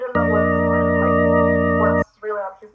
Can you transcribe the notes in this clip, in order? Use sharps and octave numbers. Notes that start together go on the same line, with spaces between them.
F2 A#3 D4 D5 D#5 A#5